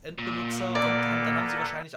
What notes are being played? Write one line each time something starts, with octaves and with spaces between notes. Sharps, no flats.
A#2
A#3 B3 A4 D5